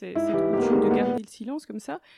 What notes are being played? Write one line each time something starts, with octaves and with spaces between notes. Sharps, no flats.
G#2 E4
E3 G3 G4
G#2 G4
B3
A#3
D#3 G3 G#3
A#3
A#2 B3